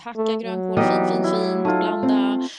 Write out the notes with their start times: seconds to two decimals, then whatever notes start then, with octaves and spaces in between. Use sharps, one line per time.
0.16 A3
0.45 F#3
0.77 E3 G3 B3 D#4 D#5
1.24 E4
1.65 A3 D#4 F4
2.03 C4